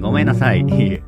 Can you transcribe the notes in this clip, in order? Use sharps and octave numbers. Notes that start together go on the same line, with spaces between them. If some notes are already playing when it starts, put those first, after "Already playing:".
Already playing: F#3
G#2
A#2
A#2
C#3
C#3 G3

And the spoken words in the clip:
ごめんなさい。